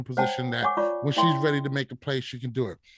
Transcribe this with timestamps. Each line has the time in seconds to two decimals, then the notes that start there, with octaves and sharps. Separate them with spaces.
0.17 C5 C#5 F#5 G5 A5 A#5
0.62 C#5 F#5 G#5 C#6 D6
0.77 F4 C#5 D5 A#5 C#6
1.16 E4 C#5 E5 G5 C6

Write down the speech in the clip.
a position that when she's ready to make a play, she can do it.